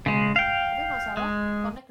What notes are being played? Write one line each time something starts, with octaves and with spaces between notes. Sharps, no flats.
C#3 G#3
F5 G5
G#3